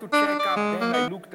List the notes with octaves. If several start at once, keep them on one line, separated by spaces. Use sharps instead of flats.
D4
D4
D5
G#3
A#3
B3